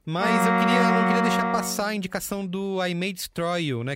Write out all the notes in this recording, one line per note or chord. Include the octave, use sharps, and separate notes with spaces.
F#3 A#3